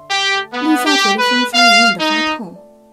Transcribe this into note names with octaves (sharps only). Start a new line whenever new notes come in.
G4
B3
G4
B4
F5
D#4